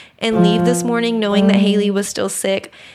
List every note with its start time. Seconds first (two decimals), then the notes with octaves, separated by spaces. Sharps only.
0.33 F3
1.31 G3